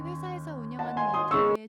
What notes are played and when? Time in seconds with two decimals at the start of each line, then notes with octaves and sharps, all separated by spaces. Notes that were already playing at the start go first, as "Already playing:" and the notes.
Already playing: D#2 D#3 C#4
0.79 F#5 A5
0.97 G#5 C6
1.14 C6 D#6
1.31 C#3 G#3 C#4 C#6 E6